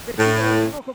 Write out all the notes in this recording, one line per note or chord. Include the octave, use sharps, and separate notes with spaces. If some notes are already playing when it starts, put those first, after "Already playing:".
A2